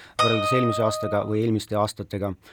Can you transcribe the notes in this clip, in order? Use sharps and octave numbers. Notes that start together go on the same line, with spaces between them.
D#5 D#6